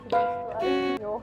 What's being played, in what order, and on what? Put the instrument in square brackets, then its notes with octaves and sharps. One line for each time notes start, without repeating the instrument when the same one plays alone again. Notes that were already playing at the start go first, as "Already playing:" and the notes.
[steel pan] B4 F5
[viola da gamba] C#4 F#4